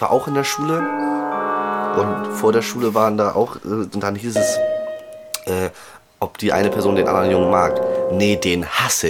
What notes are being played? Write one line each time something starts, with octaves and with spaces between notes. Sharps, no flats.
G#4
G#2 D3 D4 B4
G#3 F#4 D6
D#5
C2 F#2 A#2 C5